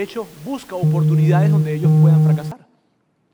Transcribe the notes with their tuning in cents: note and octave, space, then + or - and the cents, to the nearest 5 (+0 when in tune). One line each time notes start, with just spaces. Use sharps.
D#3 -25
D#3 -10